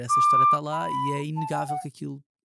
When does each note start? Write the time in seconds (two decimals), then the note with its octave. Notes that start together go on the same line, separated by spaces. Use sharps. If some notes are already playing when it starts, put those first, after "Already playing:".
0.08 D6
0.72 B5
1.36 A5
1.52 G#5
1.68 F#5